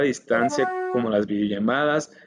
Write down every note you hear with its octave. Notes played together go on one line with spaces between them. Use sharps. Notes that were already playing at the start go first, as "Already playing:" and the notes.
C#5
F5
D4
F#4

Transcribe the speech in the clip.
distancia, como las videollamadas,